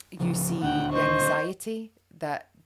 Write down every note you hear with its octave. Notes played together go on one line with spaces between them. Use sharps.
D1 C#3 F3
D#1 D2 D4 F#5 G5
C5 D#5 C#6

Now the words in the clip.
you see the anxiety that